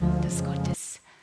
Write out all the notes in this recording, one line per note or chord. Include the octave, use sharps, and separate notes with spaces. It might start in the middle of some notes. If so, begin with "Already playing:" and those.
Already playing: D2 D3 F3 G#3
F2 C#3 F3 G#3